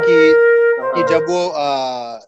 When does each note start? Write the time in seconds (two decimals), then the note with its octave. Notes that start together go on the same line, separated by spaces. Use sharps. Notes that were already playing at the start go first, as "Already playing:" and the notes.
Already playing: A#4
0.81 C5
0.95 C5
1.07 A#4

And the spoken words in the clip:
कि कि जब वो